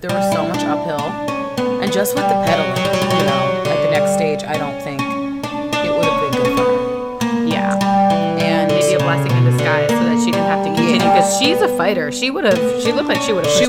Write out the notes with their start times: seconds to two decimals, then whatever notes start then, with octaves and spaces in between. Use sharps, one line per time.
0.09 G3
0.32 E4
0.54 D4
0.99 D4
1.28 C#4
1.57 B3
1.87 B3
2.17 G3
2.47 F#3
2.76 F#3
2.85 G3
2.93 F#3
3.02 G3
3.10 F#3
3.20 G3
3.28 F#3
3.65 D3
3.95 G3
4.54 C#4
4.99 C#4
5.43 D4
5.73 D4
6.03 C#4
6.33 B3
6.45 C#4
6.57 B3
7.21 A#3
7.51 G3
7.81 G3
8.10 E3
8.40 G3
8.69 D3
8.99 C#3
9.29 B2
9.58 D3
9.89 A#3
10.33 G3
10.77 A#3
11.00 G3
11.44 B3
12.51 A#3
12.55 B3
12.85 D4
13.15 C#4
13.44 D3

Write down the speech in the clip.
There was so much uphill. And just with the pedaling, you know, at the next stage, I don't think it would have been good for her. Yeah. And Maybe a blessing in disguise so that she didn't have to continue Yeah. because she's a fighter. She would have, she looked like she would have pushed she